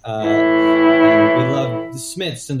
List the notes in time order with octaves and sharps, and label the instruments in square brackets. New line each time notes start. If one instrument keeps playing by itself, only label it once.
[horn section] A2 E3 [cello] E4